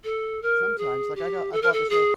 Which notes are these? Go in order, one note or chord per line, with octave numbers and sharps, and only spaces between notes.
A4
A#4
G#4
G4
A4
A#4
A4
G#4